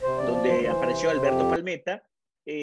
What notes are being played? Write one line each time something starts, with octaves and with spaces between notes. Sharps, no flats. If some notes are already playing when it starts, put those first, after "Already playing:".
C3 C5
D5
F3
D5
D2
C5
E3 C5
C3
C3
F2 G4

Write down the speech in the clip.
donde apareció Alberto Palmeta.